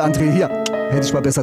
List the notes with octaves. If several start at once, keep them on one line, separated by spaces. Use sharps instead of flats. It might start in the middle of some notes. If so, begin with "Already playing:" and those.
C#3 D#5
E5
A3 E5
D#5
C#3 C#5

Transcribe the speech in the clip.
André, hier. Hätte ich mal besser